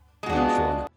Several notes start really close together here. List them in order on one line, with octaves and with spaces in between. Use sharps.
G#3 F#4 D4 B3 F4